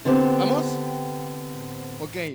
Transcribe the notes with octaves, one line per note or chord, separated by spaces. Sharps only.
D3 B3 C4 G4